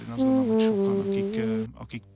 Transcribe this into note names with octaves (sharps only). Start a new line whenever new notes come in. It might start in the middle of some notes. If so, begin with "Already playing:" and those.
C4
A3
G3
G3
A3